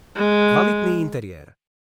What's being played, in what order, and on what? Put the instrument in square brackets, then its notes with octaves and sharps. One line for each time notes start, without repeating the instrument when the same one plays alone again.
[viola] G#3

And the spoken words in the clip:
Kvalitný interiér.